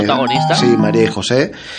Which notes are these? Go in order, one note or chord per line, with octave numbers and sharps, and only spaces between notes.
B3
G#5
D#3 G5
G#3 C#4
E3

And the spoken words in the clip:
protagonistas. Sí, María y José.